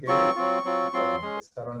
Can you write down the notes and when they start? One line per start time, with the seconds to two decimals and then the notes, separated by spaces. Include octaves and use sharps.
0.07 F#3 C4 F4 C#6
0.35 F#3 C4 F4
0.64 F#3 C4 F4
0.93 F#3 C4 F4 C6
1.22 G#3 C#4